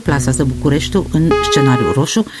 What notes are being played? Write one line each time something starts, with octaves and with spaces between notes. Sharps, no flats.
D1 B2
G#4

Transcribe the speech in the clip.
plasează Bucureștiul în scenariu roșu,